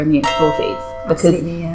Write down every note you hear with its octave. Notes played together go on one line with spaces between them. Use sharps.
C5 E5 A#5